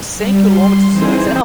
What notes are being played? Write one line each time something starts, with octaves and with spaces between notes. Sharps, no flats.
G3
C6
E3 C4 D#4 G#4 C5